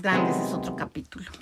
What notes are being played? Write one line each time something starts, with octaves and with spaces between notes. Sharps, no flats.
C3 D#3 F#3 G#3 B3 C4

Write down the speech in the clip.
grande, ese es otro capítulo.